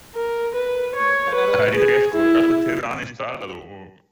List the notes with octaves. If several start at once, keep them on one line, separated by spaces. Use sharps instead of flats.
A#4
B4
C#5
B4
G#4
E4